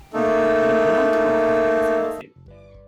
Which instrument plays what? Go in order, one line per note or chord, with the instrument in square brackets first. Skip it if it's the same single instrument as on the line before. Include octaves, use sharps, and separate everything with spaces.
[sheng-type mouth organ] A3 A#3 D#4 A4